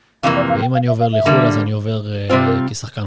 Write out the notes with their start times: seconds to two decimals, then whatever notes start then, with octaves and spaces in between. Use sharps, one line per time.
0.23 F2 C3 E3 A#3 F5
0.36 D5
0.49 F5
0.62 G5
0.74 F5
0.88 E5
1.00 F5
1.13 E5
1.26 D3 G3 A#3
2.29 C3 G3 C4 F4 C5
2.46 A#4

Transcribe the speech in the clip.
ואם אני עובר לחו"ל, אז אני עובר uh, כשחקן